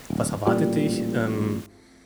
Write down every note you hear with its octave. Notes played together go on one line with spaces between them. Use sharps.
D1
A1 A#2 G3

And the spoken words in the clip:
was erwartet dich? Ähm,